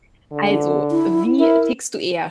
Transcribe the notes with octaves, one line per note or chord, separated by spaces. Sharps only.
D3
E4
E4 A#4